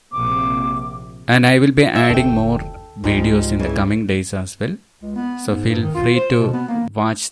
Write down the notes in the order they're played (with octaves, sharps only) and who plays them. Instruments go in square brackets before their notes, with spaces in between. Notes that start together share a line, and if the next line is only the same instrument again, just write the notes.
[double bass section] A#1 C3 [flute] D6
[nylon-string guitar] F4 E5
[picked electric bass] F1 D2 [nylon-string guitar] A4 G5
[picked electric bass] C#2 G#2 [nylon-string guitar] F3 G3 D#4
[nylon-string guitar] C#3 E3
[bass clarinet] C#2
B3
G#2
G2
D#3
F4
C5
B2
B3
A#3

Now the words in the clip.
And I will be adding more videos in the coming days as well. So feel free to watch